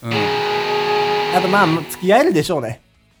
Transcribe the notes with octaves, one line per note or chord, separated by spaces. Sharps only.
B2 D#3 G#4